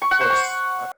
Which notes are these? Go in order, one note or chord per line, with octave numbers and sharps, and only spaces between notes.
C#6
F#5
C5
C#6